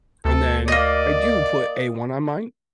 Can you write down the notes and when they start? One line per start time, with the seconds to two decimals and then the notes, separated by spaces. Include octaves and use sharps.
0.25 D2 A4
0.68 A#3 D5 D#5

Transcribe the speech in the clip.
And then I do put A1 on mine